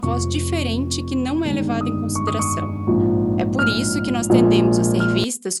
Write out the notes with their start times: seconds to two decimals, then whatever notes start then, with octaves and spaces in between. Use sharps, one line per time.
0.03 F1 F2 C3 F3 C#6
1.45 G1 G2 D#3 G#3
1.81 D#6
2.15 C#6
2.27 D#6
2.39 C#6
2.87 A#1 G#2 F3
3.59 F6
4.30 A#1 A#2 F3 G#3
5.00 F6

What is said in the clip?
voz diferente que não é levada em consideração. É por isso que nós tendemos a ser vistas